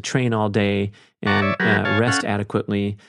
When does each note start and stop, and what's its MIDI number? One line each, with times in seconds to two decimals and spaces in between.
1.27 1.41 78
1.27 1.41 81
1.27 1.41 82
1.27 1.41 85
1.27 1.41 86
1.42 1.54 73
1.42 1.54 74
1.42 1.54 76
1.60 1.77 54
1.60 1.77 67
1.60 1.77 68
1.60 1.77 70
1.60 1.77 71
1.85 1.99 73
1.85 1.99 77
1.85 1.99 80
1.85 1.99 81
2.08 2.20 61
2.08 2.20 69
2.08 2.20 77
2.08 2.20 78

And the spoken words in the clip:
train all day and uh, rest adequately.